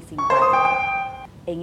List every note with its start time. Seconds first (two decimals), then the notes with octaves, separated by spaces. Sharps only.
0.18 C#6
0.30 C5
0.42 D#6
0.53 G5
0.65 G5